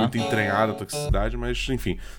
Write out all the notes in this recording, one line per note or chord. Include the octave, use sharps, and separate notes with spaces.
C#3 F#3 A3 C#4
D3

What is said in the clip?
muito entranhada a toxicidade, mas, enfim,